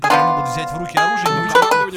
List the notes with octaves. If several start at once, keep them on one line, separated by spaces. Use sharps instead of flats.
G#4
F3 B3 D4 F4
G#4
A4
B4
A4
B4